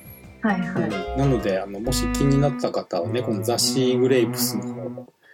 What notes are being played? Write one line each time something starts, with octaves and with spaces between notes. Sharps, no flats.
F#3 A#3
D3
G#4 C5 F5
B1
A2 D#4 D#5
G#1 B3
A2
B2